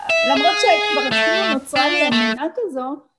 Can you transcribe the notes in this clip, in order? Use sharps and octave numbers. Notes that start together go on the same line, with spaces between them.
E5
G#4
A3
D4
A3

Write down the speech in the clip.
למרות שכבר כאילו נוצרה לי אמונה כזו,